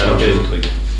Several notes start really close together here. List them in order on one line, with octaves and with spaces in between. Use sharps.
F#2 A2 G3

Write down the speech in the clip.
Alors quel est le truc?